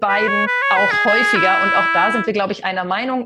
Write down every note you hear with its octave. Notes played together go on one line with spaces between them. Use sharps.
B4
C#5
B4
C#5
B4
G#4
G#4
E4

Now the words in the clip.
beiden auch häufiger und auch da sind wir, glaube ich, einer Meinung.